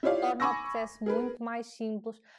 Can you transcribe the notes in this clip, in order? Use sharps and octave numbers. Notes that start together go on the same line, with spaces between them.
E4 F4 G4 C#5 D5 F5
G#5 B5 C#6 D6 E6 A#6
G#4 A#4 B4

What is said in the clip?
torna o processo muito mais simples,